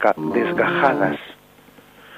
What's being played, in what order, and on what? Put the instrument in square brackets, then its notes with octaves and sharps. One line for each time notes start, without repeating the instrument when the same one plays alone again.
[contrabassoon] D#2
G2
F3
F#1
F3
D3
D2